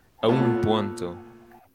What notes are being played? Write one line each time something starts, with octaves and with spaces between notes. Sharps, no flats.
A#2 A3 B3 F4 C#5 A5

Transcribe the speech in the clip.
a um ponto